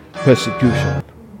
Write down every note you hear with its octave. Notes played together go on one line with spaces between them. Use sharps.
E2 F#3 D5
F2 A#2 C#3 F4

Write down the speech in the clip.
persecution.